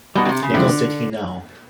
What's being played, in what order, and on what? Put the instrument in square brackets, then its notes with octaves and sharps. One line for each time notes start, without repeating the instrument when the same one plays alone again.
[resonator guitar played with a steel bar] B2 [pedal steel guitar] G3 B3 D#4 F#4
[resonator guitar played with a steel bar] C#3
C3
C#3
[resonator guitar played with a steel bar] D3 [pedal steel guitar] F3 G#3 C4 E4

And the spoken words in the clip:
Little was- did he know.